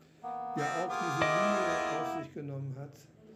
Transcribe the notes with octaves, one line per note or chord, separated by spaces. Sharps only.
A#3 B3
F3 C4
F4 G4 G#4
E4 D#5 D6